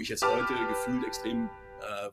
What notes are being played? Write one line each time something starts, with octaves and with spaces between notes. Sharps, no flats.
G4 B4 A5 D6 F6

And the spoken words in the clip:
ich jetzt heute gefühlt extrem äh,